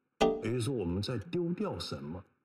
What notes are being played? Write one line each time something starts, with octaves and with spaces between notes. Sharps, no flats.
A3 A#3 D4 G4 D#5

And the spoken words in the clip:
也就是说，我们在丢掉什么？